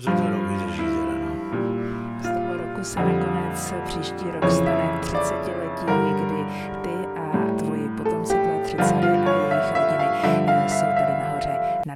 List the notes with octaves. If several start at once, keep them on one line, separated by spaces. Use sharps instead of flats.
G2 F3 F4
E4
A#2 G3
F4
F2 D3 G3
F2 C#3 E3 C#5
E5
D5
G2 D3 G3 A#4
A2 G3
A4
G4
G2 D3 F3 F4
F4
C#5
E5
E5
F5
G2 D3 F3 E5
F5
E5
E5